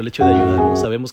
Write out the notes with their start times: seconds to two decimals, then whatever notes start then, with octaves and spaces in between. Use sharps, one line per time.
0.21 F#2 F#4 F#5
0.40 F#4 F#5
0.58 F#2 G#4 G#5